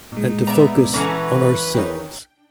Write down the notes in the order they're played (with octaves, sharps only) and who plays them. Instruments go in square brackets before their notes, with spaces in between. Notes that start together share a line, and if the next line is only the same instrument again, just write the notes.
[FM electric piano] A#2 G#3 [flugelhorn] D#4
[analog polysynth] B3 D5 E5 [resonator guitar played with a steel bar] A#5
[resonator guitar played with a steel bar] E3 C#4 [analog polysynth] A4 F#5 A#5 [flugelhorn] B4
[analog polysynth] D#3 D#4 [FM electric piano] C#5 G5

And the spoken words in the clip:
and to focus on ourselves.